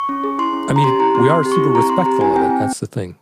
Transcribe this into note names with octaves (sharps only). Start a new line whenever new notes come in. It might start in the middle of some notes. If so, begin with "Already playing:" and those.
Already playing: C#6
C#4
G#4
E4 C6
C#4
C#4
A#5
G4 C6
E4 A#5
C4 C6
C4 C6
G4
C#6
E4
C4 A#5
C4 C6
G4 A#5
E4 G#5
C4 G5
C4